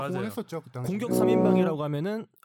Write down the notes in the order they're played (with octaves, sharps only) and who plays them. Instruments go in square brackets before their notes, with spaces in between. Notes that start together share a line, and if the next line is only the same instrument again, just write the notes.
[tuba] B1 [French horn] F#3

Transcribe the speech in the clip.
공언했었죠. 그 당시에. 공격 3인방이라고 하면은